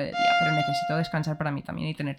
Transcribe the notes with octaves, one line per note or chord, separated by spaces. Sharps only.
F5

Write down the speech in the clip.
de día. Pero necesito descansar para mí también y tener